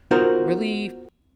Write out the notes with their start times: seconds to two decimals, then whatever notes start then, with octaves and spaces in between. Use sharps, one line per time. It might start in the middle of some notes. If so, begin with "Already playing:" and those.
0.11 B3 D#4 F4 F#4 A#4 C5